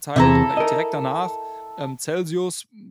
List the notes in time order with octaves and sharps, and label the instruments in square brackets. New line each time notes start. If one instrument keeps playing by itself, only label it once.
[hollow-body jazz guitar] E2 C3 [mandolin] E4 A4 A#5
[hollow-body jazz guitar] A#4 D#5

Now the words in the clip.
Zeit oder eigentlich direkt danach ähm, Celsius,